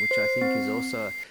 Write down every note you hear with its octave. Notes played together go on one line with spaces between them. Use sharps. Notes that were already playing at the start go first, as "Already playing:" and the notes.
Already playing: C7
C5
C4